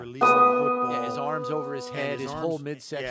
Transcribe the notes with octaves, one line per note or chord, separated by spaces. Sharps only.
B3 D#6